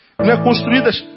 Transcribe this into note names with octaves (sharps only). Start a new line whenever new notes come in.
A2 E3 D5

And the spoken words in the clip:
não é construída